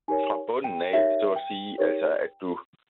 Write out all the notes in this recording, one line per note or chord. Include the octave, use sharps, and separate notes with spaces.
D#4 G4 A#4 C#5 G#5
G5
D#4 G4 A#4 C#5 E5
G5
D#4 G4 A#4 C#5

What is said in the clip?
fra bunden af, så at sige, altså at du,